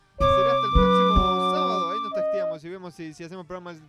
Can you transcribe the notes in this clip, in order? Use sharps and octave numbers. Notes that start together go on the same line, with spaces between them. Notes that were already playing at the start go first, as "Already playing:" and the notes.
C3 C#5 D6
F#3 C#4 B4
F#3 C#4
D#5